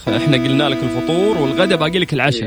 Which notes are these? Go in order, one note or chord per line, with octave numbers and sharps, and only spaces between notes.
B3 E4